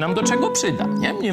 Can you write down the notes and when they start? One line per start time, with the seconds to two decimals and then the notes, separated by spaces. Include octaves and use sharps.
0.08 A#4
0.22 C#3 F#3 A#3 C#4 B4
0.79 D#3 G#3 C#4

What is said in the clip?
nam do czego przyda. Nie? Mniej